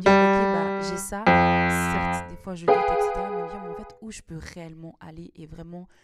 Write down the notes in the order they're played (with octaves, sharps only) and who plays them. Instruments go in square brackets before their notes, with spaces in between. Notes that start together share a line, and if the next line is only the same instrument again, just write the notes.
[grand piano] G3
F2
[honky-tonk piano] G#4 B4 F5 G5